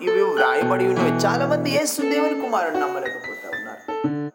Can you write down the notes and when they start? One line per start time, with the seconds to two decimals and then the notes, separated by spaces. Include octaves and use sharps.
0.07 A4
0.37 F#5 G5 F#6
0.61 B2
0.96 B2 E3
1.99 C#4 A4
2.74 F#4
3.06 A#6
3.24 B6
3.53 A6
3.88 A4
4.04 D3